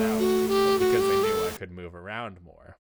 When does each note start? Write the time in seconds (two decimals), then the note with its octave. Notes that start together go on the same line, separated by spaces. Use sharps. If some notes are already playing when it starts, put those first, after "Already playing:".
Already playing: A3
0.19 F#4
0.48 G4
0.79 F#4
1.00 G4
1.23 A4